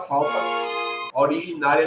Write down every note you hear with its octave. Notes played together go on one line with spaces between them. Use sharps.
A#3 F4 G#4 C#6 F6
C6 D#6